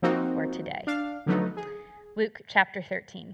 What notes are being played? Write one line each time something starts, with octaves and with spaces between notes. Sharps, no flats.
F3 A#3 C4 D#4 F#4
D4 F5
D3 F3 F#3 A3 B3 D#4
G#4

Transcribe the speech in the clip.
for today. Luke chapter 13.